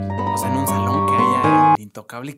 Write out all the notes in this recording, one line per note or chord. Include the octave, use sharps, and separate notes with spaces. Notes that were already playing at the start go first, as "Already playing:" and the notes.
Already playing: G2
A#5
B3 B5
A#5
G2 D6
G2 C#6
G3
C#6
B3 C6
D#3 G#5